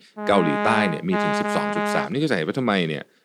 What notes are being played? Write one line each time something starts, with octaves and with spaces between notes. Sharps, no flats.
G#3
G#3
G#3
G#3